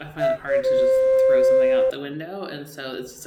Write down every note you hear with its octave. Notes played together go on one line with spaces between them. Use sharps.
E5
C#5
C5